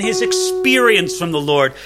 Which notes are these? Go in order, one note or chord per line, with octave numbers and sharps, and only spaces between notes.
F#4